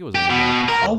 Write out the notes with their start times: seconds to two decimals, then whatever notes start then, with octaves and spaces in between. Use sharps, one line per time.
0.15 G4
0.30 B2
0.69 A#4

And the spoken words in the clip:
it was only near like the. Oh